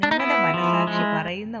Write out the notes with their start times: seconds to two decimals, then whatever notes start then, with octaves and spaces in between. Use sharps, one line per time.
0.03 D4
0.11 D#4
0.19 B3 E4
0.54 F3
0.87 G#3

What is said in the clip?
നിങ്ങളുടെ മനസാക്ഷി പറയുന്ന